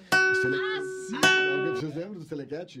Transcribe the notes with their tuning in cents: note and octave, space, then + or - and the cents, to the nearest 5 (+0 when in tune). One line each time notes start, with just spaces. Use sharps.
F#4 +30
F#4 +30